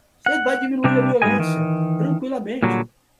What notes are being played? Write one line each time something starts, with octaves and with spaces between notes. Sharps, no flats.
F#5
C3 G3 C4 D4 G4
G#2 C3 G3 G#3 D#5 G#5
D#3 E3
A#2 D3 F#3 G3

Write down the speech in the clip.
você vai diminuir a violência tranquilamente.